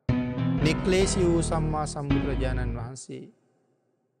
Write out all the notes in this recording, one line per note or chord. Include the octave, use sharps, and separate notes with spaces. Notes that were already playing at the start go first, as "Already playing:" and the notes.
B2 B3
B2 E3 C4
F#1 B1
D#1
F1 C#4
G#1